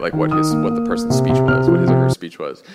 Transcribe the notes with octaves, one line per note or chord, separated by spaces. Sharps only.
D#3
D#3 D#6
A#3
A#3
A#3
C3
C3
C3 F6
F3
C3